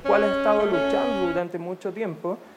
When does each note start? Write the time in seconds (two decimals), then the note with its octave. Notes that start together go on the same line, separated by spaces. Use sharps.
0.05 C#4
0.59 A3
0.73 C#4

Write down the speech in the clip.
cual has estado luchando durante mucho tiempo,